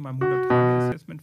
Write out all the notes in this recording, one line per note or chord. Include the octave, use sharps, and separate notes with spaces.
F#4
B2